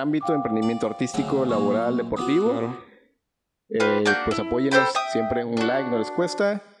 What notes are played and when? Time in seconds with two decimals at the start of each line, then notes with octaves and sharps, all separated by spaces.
0.21 F5 G5 D6
0.62 D5
1.14 D2 C#3 F#3
1.49 F#2 A#2 C#6
2.17 B3 F4 F#4 D6 D#6
3.80 F4 G4 B4
4.05 A#3 D4 F#4 G6
4.31 E4
4.71 A4 C5 G5 B5
4.95 E5 G5 D#6
5.57 D4 F#4